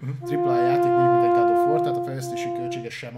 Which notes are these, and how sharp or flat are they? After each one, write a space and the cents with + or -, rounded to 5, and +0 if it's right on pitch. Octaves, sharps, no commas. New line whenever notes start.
F4 +0
F4 -15